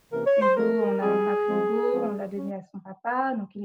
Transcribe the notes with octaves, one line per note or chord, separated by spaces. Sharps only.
C3 E3 A#3 C#4 A#4
C#5
C5
F3 G#3 C4 A#4
F3 G#3 C4 G#4
F3 G#3 C4
F3 G#3 C4
C#4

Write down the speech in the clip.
Hugo, on a, on a pris Hugo, on l'a donné à son papa, donc il